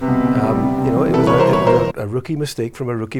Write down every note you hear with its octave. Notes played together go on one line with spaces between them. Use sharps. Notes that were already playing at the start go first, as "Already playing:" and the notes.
Already playing: C3 B4
B2
B2
G3
C3
C3
E3
C2 A4 B4
B4 C#5
C2
A#4 C5
B2 B4 C#5
E2 A#4 C5